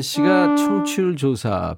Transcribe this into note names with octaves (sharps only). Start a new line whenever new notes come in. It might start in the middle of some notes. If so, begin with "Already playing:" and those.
D4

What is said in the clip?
씨가 청취율 조사.